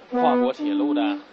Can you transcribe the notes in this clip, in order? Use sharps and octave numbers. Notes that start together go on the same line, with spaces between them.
B3
D4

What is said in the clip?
跨国铁路的。